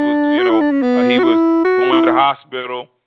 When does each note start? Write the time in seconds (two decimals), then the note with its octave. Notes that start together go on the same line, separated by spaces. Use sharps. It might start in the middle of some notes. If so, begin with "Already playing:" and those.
Already playing: D4
0.39 F#4
0.50 E4
0.60 D4
0.71 C#4
0.82 B3
1.19 F#4
1.24 E4
1.65 F#4
1.92 E4